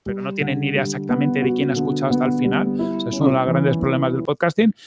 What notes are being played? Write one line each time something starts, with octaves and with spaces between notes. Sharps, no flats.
G3
D3
G3
B3
F#4
D3
B3
G3
E4
C#4
E3
E3